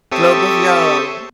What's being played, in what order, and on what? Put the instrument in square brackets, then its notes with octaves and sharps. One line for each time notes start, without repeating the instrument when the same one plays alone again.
[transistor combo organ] C4 G4 A4 C#5 E5 D#6